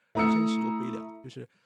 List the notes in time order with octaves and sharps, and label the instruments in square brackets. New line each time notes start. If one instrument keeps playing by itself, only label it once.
[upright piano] A3 E4 A#5 D#6 E6 C#7